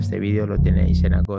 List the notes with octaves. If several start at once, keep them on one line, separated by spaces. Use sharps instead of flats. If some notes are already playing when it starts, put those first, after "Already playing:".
Already playing: G2 D#3 F#3 A#3
F1 D#2 C#3 F3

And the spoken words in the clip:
este vídeo, lo tiene Isenaco